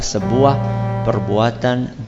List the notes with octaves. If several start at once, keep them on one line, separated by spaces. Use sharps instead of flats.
A#1 G3